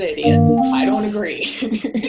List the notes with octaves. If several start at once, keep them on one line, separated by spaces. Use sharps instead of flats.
G2 D#3 A#3
C4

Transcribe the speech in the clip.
idiot. I don't agree.